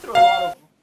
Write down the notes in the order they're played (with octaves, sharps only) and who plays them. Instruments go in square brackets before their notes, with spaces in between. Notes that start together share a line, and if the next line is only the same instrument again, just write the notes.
[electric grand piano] F5